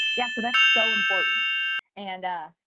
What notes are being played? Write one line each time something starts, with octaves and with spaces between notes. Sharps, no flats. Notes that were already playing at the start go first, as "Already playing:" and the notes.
Already playing: A6 E7 G7
E6 G6 C#7 F7